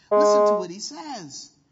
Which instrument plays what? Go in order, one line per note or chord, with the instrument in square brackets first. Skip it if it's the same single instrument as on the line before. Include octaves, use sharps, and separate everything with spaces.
[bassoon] G#3